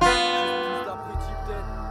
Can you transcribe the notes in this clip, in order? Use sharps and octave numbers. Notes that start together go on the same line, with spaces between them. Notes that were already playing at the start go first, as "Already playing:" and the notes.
B3 F4